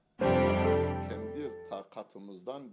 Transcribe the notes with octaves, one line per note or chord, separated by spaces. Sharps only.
F2 C3 G3 D4 G4 C5
A4